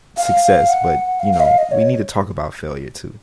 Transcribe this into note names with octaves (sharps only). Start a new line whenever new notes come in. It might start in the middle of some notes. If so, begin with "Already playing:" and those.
F5
F#5
F5
F5
D#5
F5
D#5
C#5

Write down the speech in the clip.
success, but you know we need to talk about failure too.